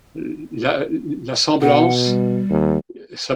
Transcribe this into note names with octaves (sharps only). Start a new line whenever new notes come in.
B2 F#5
G3
D#2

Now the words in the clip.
la, la, semblance, ça